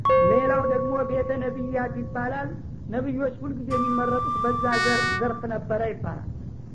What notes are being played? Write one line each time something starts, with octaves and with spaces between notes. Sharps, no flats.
C5 C#6
D6
F#4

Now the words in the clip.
ሌላው ደግሞ ቤተ ነቢያት ይባላል። ነቢዮች ሁልጊዜ የሚመረጡት በዛ ዘር ዘርፍ ነበረ ይባላል።